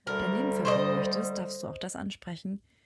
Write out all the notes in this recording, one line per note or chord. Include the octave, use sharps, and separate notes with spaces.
D2 D3 G3 A#4
C5 C#5 D#5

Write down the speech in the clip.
dein Leben verbringen möchtest, darfst du auch das ansprechen.